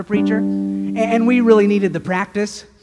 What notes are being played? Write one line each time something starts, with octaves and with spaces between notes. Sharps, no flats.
G3 D4